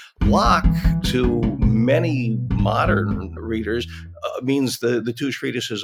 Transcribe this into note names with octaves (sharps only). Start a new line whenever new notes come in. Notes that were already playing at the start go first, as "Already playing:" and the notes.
A3
G#3
F#3
E3
E3
E3
D3
C#3
B2
G#2
A2
G#2
E2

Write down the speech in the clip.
Locke, to many modern readers, uh, means the, the two treatises